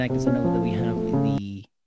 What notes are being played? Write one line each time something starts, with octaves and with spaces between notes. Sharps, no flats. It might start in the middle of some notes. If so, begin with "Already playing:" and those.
C3
C#4
F3
A3
F3
A3
C#3